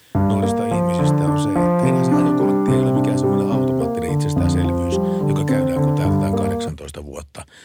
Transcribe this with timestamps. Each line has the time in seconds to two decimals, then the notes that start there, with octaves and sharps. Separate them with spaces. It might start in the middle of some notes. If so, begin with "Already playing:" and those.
0.15 G2
0.43 A#3
0.71 F3
0.99 D3
1.27 D4
1.56 F3
1.83 C3
2.11 D4
2.40 G3
2.68 C3
2.96 D4
3.24 G3
3.52 C3
3.80 A#3
4.08 D3
4.36 F2
4.64 F3
4.92 G3
5.21 D3
5.49 C4
5.76 D3
6.05 G2
6.33 A#3